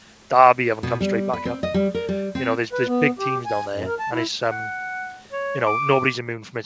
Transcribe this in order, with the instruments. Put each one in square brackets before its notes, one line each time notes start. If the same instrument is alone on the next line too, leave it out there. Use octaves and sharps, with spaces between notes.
[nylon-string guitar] B2
G3
B4
C4
D#5
G3
A#4
G3
C4
[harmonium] B4
B3
G4
G#5
F#2
A#4
A5
E4
[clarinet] F#5
C#5
D6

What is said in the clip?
Derby haven't come straight back up. You know, there's there's big teams down there, and it's um, you know, nobody's immune from it.